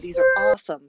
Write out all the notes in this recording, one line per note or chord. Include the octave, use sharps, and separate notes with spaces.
C5